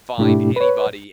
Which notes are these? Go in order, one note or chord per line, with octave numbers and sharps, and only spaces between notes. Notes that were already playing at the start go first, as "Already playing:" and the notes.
G#2 B2 A3 D4 E4 G4
B4 C#5